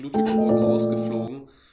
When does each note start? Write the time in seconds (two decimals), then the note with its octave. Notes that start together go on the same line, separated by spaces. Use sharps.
0.14 A3 G5
0.27 G5
0.32 A3
0.38 D#5
0.49 A#2 D5
0.62 A#2 D5